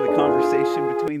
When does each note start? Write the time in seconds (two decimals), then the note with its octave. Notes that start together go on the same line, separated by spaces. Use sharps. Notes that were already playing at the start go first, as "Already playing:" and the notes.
Already playing: G#4 A4 B4
0.08 D4
0.18 E4
0.27 F4